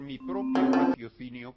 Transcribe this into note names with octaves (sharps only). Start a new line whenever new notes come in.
C4
A#3
C4
F#3 C#4
F3